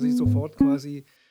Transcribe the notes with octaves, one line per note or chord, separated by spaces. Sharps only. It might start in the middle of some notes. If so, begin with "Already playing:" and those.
Already playing: B3
G#2
C#4